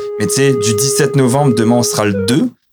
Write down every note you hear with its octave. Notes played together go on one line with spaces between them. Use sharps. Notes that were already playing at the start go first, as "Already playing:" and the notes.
Already playing: G#4
B4
A#4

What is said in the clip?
Mais tu sais, du 17 novembre, demain, on sera le 2.